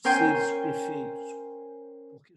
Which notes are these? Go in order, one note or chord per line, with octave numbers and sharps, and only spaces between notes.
C#4 A#4 C5 G5 G#5 C6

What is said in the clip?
seres perfeitos, porque